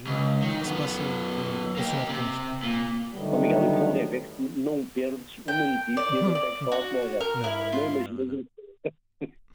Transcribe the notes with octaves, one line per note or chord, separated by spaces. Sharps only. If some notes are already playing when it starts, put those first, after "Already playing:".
C#2
D#3
F#2 B3
A#3 G4
C3
A#2
D3 D#3 F#3 G3 A3 B3
G5
D5
D5
F#4
A#4
E4
F4